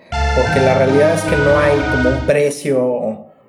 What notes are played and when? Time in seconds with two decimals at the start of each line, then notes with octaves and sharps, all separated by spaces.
0.12 C#2 G#2 A3 F5 A5
0.46 G#2 D#3 G3 C4 G5
0.89 D#4
1.27 C2 F2 G#2 B4
1.79 D1 B1 F#5